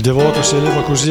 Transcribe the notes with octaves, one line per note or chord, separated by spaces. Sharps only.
G3 A3 D4 A#4
D#3 A#3 G#5
G4
E4 F#4 B4 C#5 G5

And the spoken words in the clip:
devoto si eleva così